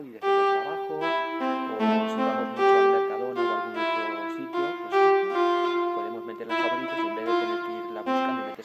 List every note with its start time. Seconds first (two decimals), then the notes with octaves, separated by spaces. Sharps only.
0.23 G4
1.02 E4
1.41 C4
1.80 A3
2.18 C4
2.57 G4
3.36 F4
3.75 E4
4.54 F4
4.92 G4
5.32 F4
6.49 E4
6.88 E4
7.27 F4
8.06 C4